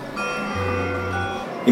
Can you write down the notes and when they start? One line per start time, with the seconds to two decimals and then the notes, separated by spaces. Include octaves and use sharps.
0.16 D6 F6 D#7
0.55 F#2 B4
1.13 G5 F#6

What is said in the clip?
Y